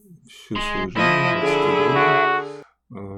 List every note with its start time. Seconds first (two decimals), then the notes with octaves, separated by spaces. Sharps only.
0.56 G#3
0.97 F3 E4 D#5
1.40 D3 G#4
1.96 F#4